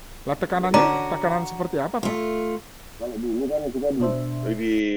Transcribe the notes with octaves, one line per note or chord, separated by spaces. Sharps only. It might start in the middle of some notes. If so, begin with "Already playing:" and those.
D3 C#4 D4 F#4 A#5
A3 F4
B2 D4 C5 E5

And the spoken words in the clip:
Lah tekanannya Jadi, tekanan seperti apa Pak? Kalau dulu kan kita di di